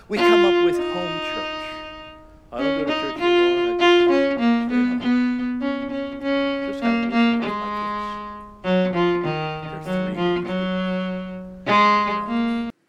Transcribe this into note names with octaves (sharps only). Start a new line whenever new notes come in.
F4
D#4
C#4
D#4
F4
F4
C#4
A#3
B3
B3
C#4
C#4
C#4
A#3
A#3
G#3
F#3
F3
D#3
F#3
F3
F#3
G#3
A#3